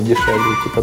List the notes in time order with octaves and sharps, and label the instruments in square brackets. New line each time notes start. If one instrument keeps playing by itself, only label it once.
[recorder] B5
F#6
A#5
C6
D6